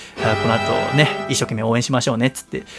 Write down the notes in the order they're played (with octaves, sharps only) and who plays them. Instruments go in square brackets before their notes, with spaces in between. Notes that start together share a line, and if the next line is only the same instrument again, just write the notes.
[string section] G1 G3 G#3 E5 G5 E6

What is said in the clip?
あこの後ね、一生懸命応援しましょうね、つって。